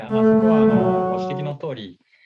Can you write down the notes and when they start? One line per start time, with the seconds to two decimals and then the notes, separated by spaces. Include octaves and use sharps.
0.10 A3
0.41 A3
0.71 F#3